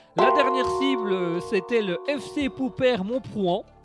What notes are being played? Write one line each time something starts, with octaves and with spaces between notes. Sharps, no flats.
F#4 G4 A#4 E5 F5 A5 C6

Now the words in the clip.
La dernière cible, euh, c'était le FC Poupère Montprouan,